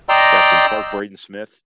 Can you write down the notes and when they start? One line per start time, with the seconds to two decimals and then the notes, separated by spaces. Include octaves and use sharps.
0.09 D5 D#5 G5 A#5 C6 E6